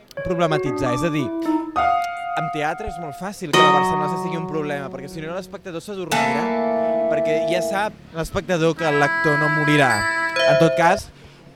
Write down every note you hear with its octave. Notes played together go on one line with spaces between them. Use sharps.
C#5
F#4
D4
D6
E4
D#4
F5 F#5 D#6
F#3 D#5
E3 A3 A#3 A4
E4
G#6 A6
C5 E5